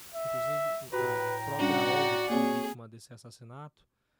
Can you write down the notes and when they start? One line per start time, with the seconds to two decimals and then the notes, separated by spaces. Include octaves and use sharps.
0.15 E5
0.93 A2 F#4 G4 B4 G5 A#5
1.59 G3 C#4 D4 F#4 D5 F#5
2.30 A#3 C4 F#4 G#4 C#5